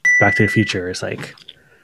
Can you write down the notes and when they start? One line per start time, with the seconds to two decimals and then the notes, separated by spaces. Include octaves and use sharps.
0.05 B6